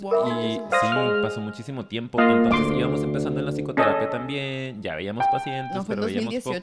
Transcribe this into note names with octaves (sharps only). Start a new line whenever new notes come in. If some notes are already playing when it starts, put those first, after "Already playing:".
A#4 E5 B5
D#4 F#4
C5 D5 F5 C6 D#6 A#6
G#3 F6
A#3 F4 D#5 F5
D2 C6 D6
C#4 A4 D#5
G5